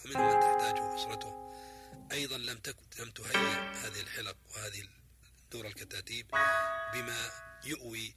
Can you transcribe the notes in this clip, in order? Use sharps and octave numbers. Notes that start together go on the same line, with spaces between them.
C4 G#4
G3 C#4 A4 G5
E5 C#6 D#6 F#6 G#6 A#6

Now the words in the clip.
ومنهم من تحتاجه أسرته. أيضا لم لم تهيأ هذه الحلق وهذه دور الكتاتيب بما يؤوي